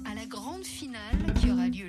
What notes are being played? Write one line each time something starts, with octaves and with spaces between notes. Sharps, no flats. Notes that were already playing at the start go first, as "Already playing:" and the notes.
Already playing: C4
G3
G#3
A3
A#3
B3